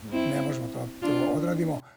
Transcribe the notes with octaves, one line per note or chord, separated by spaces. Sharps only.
C4 E4
D4 F4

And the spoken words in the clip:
ne možemo to da odradimo.